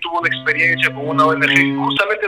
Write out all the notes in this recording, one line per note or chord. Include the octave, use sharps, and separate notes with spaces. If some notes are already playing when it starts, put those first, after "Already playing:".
C3
C3
C#3
C#3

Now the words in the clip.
tuvo una experiencia con una ONG, justamente